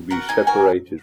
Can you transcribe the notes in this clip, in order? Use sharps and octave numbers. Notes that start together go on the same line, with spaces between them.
F#4 A#4 F#5
D#4 G#5
F#4 A#4 G#5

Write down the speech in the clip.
be separated